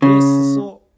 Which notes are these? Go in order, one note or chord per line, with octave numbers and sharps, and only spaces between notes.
C#3